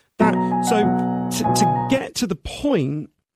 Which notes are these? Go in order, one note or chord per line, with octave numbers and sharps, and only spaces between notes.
B1 B2 F#3 A#5
A#5
G#5
F#5
B1 B2 F#3
B1 B2 F#3 G#5
G#5
A#5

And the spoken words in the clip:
That so to, to get to the point